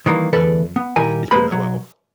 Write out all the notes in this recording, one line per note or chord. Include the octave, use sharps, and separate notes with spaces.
D#3 E3 G3 A#3
D2 E3 A4 B4 D5
B3
A#2 D#3 G3 E4 A#4 G#5
F2 G#3 A#3 B4 C5 B5
B1 F#3